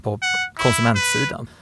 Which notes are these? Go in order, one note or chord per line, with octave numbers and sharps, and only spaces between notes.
F#5
E4
B4